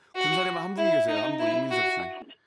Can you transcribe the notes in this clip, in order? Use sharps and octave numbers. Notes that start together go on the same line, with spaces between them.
F#4
E4
D#4
E4
F#4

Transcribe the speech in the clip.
군사에만 한 분 계세요. 한 분 이민섭 씨. 아